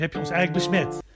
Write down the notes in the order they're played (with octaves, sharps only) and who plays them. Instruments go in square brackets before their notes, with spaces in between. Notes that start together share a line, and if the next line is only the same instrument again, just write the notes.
[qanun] D3
D3
F3
D3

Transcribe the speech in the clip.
heb je ons eigenlijk besmet.